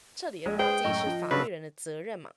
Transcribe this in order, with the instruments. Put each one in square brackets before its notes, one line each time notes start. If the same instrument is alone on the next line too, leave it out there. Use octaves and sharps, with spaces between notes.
[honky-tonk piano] A#1 [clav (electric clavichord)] G#3
[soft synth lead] G#4 [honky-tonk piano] B4 C5 [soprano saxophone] G5
[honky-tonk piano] F#2 A2 C#6 [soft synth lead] D#5
[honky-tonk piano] F3
[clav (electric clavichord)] C#3 F#3 D4 [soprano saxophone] B4 [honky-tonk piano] C6 E6